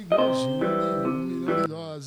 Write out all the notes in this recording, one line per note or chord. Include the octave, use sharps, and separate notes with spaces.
D#5
C3 C5
E3 G3
C3
E3 G3